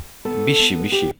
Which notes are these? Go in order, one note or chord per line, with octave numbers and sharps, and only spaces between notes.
B3 A4
B3
G4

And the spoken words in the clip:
Bir şey, bir şey.